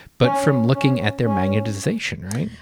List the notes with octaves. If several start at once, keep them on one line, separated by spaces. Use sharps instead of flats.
C#4
C#4
C#4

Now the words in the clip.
but from looking at their magnetization, right?